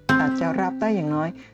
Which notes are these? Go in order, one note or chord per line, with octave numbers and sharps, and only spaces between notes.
C4